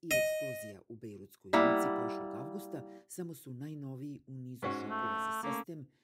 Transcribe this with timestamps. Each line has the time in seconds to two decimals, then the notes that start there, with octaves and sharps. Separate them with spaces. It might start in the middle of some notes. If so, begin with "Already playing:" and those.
0.11 D#5
1.53 G3 A#3 E4 F#5
4.62 G#2 C#4 F#4
4.90 A3
5.43 A3 A#3 C#4